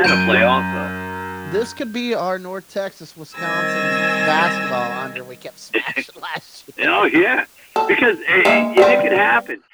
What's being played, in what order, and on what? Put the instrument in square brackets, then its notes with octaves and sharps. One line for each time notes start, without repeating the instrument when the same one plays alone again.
[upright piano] F#2 D7 G7 [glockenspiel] G6 D#7
[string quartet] D#3 G3 C4 G#5 E6 A#6
[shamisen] A4
G#3 A#3 E5
G3 B3 C4